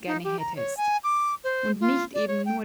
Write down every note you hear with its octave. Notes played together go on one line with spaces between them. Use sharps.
D#4
G4
A#5
C#5
G#5
D6
C5
F4
D5
C#5
G5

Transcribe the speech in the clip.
gerne hättest. Und nicht eben nur